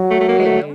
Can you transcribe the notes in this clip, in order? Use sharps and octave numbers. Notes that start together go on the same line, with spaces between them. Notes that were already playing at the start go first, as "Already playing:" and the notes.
Already playing: F#3
A3
A3
A#3
G#3
A3